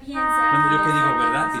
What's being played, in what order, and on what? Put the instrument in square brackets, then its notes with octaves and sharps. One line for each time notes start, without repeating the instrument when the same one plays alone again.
[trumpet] D#4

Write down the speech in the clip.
piensa Bueno, que yo no qué digo, ¿verdad? Que